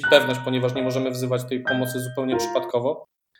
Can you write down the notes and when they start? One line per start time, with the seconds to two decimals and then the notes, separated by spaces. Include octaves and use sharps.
0.03 A#5 F#6
0.75 D#5
1.65 D#5 G6
2.32 F4 A#4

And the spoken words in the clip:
pewność, ponieważ nie możemy wzywać tej pomocy zupełnie przypadkowo.